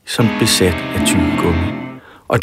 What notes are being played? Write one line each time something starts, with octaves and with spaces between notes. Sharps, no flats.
G2 G#3 B3 D#4 C#5
C3
F3 A3 B3 D4 E4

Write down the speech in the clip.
som besat af tykkegummi. Og